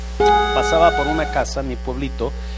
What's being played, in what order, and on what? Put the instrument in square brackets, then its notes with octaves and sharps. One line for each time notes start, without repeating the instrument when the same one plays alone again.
[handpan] G#4 [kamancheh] F#5